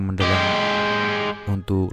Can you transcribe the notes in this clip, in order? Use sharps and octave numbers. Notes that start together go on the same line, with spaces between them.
G#3 G4